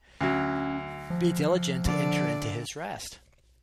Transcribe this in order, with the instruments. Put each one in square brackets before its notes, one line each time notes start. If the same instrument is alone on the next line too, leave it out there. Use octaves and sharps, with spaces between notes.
[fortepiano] D2 F#3 [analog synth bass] C#4
[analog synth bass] F3
[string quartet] D3 D5